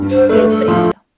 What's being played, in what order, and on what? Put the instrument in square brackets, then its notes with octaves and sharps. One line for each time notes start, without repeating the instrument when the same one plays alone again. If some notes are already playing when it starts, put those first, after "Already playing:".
Already playing: [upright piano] G2
[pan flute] C5
[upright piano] A3 [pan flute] B4
[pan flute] A4
[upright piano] F3 [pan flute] A4